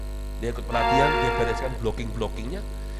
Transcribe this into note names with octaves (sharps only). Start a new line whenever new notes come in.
A#3 F#4 F5 A5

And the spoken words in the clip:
Dia ikut pelatihan dia bereskan blocking blockingnya